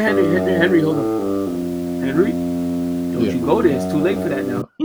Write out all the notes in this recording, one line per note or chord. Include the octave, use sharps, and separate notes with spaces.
G2
F#2
G2
A2
G2
F2
E2
F#2
F#2
G2
F#2
G2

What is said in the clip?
Henry, Henry, Henry, hold on. Henry, don't Yeah. you go there. It's too late for that now.